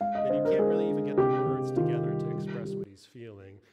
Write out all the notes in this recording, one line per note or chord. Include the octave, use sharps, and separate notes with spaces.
G#3 F5
D#5
D3 C5
A#4
G#3 G#4
D3
C3 G4
C3
D#3 F4
G3
G3
G3